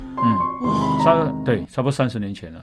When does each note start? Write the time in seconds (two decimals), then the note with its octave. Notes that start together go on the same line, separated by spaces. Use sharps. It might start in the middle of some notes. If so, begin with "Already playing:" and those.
Already playing: F2 C3
0.17 C6
0.31 C6
0.40 C#6
0.64 E2 C3 D#3 G#3 C6
0.81 B5
1.00 A#5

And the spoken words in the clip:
嗯，哇，差对，差不多三十年前了。